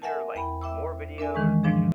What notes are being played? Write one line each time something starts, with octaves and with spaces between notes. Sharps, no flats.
A#4 E5 F#5 G#5 A5
E2 G5 B5
E5 G5 D6 E6
D4 A#4 E5 G#5
D#3 E3 G#3 C#4
G#2 F3 D4 G#4